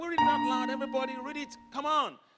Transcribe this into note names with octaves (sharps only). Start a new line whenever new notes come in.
A#3 D4 A#5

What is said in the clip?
we read it out loud? Everybody, read it. Come on.